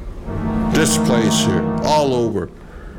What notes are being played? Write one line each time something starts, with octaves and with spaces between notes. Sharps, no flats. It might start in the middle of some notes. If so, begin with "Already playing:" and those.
F#2 D#3 E3 A3 A#3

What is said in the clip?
This place here, all over.